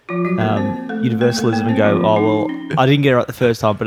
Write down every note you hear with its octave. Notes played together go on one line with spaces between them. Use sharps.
F3 F4
F#3 F#4
A#3 A#4
C4 C5
A3 A4
A#3 A#4
A3 A4
A#3 A#4
C4 C5
F3 F4
D#4
C#4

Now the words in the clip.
um, universalism and go, oh well, I didn't get it right the first time, but